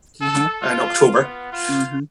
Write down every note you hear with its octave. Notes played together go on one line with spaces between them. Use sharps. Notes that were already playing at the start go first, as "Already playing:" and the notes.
A4
F4
B3
F4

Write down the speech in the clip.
mm-hmm. in October. Mm-hmm.